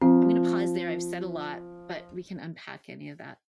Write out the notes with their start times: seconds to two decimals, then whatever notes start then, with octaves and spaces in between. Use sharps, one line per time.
0.02 F3 C4